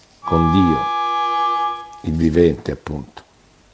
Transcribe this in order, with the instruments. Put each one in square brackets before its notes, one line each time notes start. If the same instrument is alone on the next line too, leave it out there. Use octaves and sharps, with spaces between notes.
[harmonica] G#5 D6